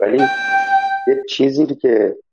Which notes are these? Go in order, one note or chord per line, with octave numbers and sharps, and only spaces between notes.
G5